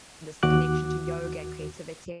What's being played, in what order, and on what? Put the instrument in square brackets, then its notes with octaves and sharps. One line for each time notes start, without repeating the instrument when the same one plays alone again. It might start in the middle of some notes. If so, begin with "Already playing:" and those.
[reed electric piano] D#2 F#4 D6 F#6